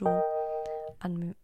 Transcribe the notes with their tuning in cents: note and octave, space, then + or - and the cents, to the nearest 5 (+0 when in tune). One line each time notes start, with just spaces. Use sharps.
A#4 -10 D#5 +0 G5 +0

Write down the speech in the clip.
du an,